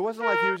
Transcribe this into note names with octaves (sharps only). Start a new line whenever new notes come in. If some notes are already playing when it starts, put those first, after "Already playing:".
A#4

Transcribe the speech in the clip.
wasn't like he was